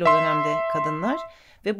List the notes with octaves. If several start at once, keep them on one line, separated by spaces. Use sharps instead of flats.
E5 C6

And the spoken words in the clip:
o dönemde kadınlar ve